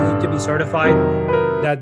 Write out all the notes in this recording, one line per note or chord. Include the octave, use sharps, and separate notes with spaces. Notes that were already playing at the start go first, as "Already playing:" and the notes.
Already playing: A1 G2 D3 D4 D5
F2 C3 D#3 F#3 A#4
B4
A#4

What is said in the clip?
need to be certified, that